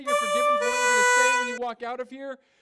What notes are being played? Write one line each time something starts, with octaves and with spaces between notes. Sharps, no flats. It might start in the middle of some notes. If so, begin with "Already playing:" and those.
D5
B4